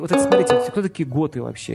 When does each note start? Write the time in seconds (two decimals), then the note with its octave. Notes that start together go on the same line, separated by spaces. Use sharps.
0.13 C#4
0.32 B3
0.50 B3